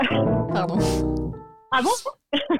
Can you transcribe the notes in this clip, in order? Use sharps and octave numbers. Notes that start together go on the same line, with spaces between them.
A2 C#3 F#3 C4 E4
A#1 D3 D#3 A3 E4 B4
E3 F4
B1 D#3 G3 D#4 A5
A4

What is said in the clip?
pardon. Ah bon?